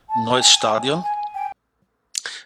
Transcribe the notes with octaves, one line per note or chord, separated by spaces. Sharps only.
A5
G5
G#5
G#5
G5